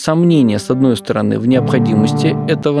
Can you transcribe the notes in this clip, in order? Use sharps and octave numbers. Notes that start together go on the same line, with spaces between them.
G3
A#2 D3 G3 A3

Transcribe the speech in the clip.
сомнение, с одной стороны, в необходимости этого